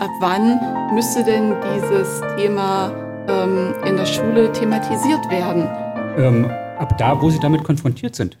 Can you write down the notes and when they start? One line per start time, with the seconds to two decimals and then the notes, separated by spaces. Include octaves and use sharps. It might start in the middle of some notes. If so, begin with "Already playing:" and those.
Already playing: C3 F3 A3 A5
0.08 A#5
0.22 A5
0.35 G5
0.48 F5
0.61 C3 F3 A3 C4 D#4 G5
0.75 A#5
0.89 A5
1.02 A5
1.15 G5
1.33 C5
1.51 A#4
1.62 D5
1.68 D3 A3 D4 C5
1.83 A#4
1.96 A#4
2.22 D5
2.75 A2 A3 C4 D#4
3.29 A#4
3.56 C5
3.82 D3 F3 A3 D4 D5
4.00 D#5
4.18 C5
4.35 A#4
4.54 C5
4.71 G5
4.89 A#2 A3 C4 D#4 A5
5.03 A#5
5.16 A5
5.29 F5
5.43 D#5
5.60 D#5
5.70 F5
5.78 D#5
5.96 A2 A3 C4 D#4 D5
6.14 C5
6.32 D5
6.49 F5
6.76 A5
7.03 C3 D#3 G3 A#3 A#5
7.20 A#5
7.38 A5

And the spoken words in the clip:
Ab wann müsste denn dieses Thema ähm, in der Schule thematisiert werden. Ähm, ab da, wo sie damit konfrontiert sind.